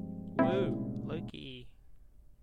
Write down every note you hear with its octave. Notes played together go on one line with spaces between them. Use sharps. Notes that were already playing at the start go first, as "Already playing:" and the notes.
Already playing: G2 F3 G#3 C4
C2 A#2 G#3 C4 C#4 E4